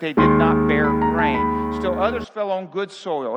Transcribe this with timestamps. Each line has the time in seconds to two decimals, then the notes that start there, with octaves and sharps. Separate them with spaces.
0.17 D#2 D#3 G#3 C6
0.84 B5
1.02 A#5
1.19 A5
1.34 B5